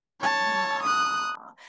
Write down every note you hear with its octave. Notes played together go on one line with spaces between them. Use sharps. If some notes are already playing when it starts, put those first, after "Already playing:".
C#5 A5
D#6 F#6